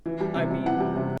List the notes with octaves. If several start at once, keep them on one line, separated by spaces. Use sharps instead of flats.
E3
G3
C3
C3
E3 F#5
G3
C3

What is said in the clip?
I mean,